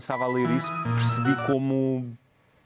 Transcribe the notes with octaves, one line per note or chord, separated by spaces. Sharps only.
B5
E3
D#6
A#2
E6
F#4
D5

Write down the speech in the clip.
estava a ler isso percebi como,